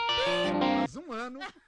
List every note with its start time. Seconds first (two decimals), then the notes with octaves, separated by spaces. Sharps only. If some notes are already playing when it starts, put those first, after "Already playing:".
Already playing: A#4
0.09 D5
0.26 F3
0.44 G2
0.54 D4
0.61 A#3 C4